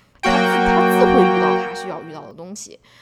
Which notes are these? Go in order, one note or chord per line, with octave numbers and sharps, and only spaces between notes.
F#3 A#3 F#4 G5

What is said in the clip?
他自他自会遇到他需要遇到的东西。